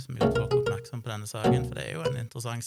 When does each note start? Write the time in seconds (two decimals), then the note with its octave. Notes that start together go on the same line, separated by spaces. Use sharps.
0.21 C#2 C#3 E3 A#3
0.36 A#4
0.51 G#4
0.67 A#4
1.44 C#2 B2 F#3 A#3
2.05 B4